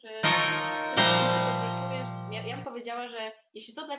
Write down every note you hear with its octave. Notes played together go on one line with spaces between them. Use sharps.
D#4 F4 A4 A#4 C#5
A#2 F3 G3 C5 E5 A#5